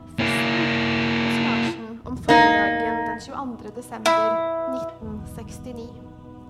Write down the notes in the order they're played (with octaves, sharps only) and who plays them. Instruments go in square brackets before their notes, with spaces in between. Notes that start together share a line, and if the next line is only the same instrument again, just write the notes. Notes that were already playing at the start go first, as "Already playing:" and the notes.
[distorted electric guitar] A#3 E4
[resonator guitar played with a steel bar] A#3 D#4
[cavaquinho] E4